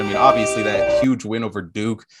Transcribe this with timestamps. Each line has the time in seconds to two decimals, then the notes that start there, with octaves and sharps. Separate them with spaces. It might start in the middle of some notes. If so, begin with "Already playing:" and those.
Already playing: G4
0.14 D#5
0.34 G4
0.75 D5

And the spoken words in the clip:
I mean, obviously that huge win over Duke